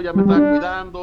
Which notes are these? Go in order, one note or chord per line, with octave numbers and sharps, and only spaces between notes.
G3
G3
D4